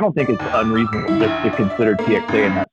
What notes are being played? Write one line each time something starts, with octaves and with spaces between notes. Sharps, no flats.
D5
D#2
D6
E6
B6
E4
A#1
D5
E5
A#3
A1
G2